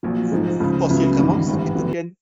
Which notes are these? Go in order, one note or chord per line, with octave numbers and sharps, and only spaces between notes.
A#1 A#2 F#3
G#2 F3 G#3
C#2 C#3 F3
C#2 C#3 F#3 B3 E4
A1 G2 D#3
A1 G#2 E3 G3
D3 F#3 B3